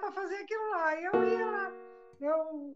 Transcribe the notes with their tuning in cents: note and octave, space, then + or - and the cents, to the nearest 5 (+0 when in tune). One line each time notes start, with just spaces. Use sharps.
A#3 +0 F#4 +0